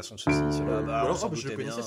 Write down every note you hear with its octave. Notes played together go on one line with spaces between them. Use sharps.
D2 D7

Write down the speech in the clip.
façon ceci cela Euh, bah ou alors, ah, bah, je le connaissais bien.